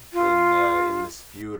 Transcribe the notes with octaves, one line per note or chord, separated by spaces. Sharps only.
F4